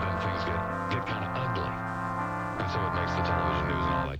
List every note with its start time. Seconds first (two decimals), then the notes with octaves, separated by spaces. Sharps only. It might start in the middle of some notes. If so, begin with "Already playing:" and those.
Already playing: G2 F3 A3
0.68 C4
1.05 A2 F3 C4
2.18 D4
2.55 F2 C3 F3
2.92 D4
3.68 C4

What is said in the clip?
then things get, get kind of ugly. And so it makes the television news and all that